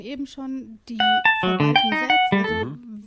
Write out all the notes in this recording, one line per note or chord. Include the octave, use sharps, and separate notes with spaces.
F#5
A5
F#3
D3
G5
D#4
F#5
G3
A4